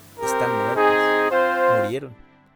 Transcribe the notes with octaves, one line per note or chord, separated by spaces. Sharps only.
C4 G4 A#4
C4 D#4 G#4
C4 F4 C5